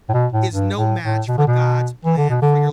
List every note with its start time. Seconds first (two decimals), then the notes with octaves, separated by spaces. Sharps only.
0.09 A2
0.13 B2
0.32 A2
0.52 G2
0.77 A2
1.03 A2
1.28 B2
1.38 D3
1.47 B2
2.05 E3
2.17 D3
2.29 B2
2.42 D3